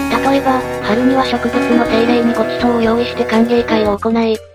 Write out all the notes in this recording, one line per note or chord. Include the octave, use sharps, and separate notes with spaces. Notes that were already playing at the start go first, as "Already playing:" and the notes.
Already playing: C#4
B2
B2
B2
B2
B2
B2
B2
B2
B2 C#4
B2 D#4
B2 C#4
B2 D#4
B2 E4
B2
B2
B2
B2
B2
B2
B2
B2 D#4